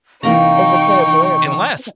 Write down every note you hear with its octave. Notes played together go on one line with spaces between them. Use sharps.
C3 E3 A#3 D#4 G5 A#5 C#6